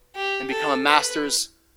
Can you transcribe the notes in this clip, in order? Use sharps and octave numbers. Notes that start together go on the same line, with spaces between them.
G4
A4
B4